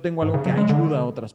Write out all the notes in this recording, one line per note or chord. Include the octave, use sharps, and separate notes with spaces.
G#2
C#3
F#3
G#3
D3